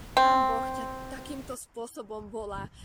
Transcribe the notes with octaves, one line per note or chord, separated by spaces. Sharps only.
C4